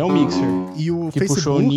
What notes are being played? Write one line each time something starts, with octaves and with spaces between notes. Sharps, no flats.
D3
F2
F#2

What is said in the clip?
É o Mixer. E o Que puxou o Facebook.